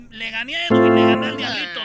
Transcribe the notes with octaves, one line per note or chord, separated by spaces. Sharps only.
A2 A3 C4 F4